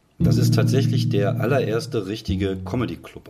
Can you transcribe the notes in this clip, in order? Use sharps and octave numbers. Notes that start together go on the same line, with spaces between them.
A#2 D3 D#3 F3
F#2